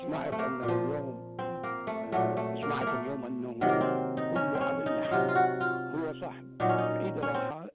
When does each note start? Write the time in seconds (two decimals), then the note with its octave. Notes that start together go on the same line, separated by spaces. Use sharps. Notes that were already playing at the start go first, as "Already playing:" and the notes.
Already playing: C4
0.13 A3
0.32 A3
0.39 A#3
0.63 A#2
0.68 F3
1.39 C4
1.63 A#3
1.87 A3
2.12 A#2 F#3 A3
2.37 A3
2.63 A#3
2.81 A#3
2.87 A3
3.61 C3 D#3 F#3
3.69 A#3
3.81 C4
4.17 D#4
4.35 C#4
4.55 C4
4.61 C#4
4.86 D#4
5.05 D#4
5.11 C3 F#3 F4
5.28 F4
5.35 F#4
5.60 F4
6.60 A#2 F#3 D#4
6.69 C#4
6.78 D#4
7.22 C#4
7.34 C4